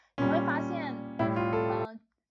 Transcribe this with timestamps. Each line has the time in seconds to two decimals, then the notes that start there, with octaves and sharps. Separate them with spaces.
0.18 A#2 G3 C#4
1.19 A2 G3 E4
1.36 F4
1.53 A4
1.70 G4